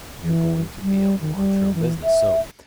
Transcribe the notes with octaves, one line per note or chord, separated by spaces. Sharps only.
E3
G3
D#3
G3
E3
E5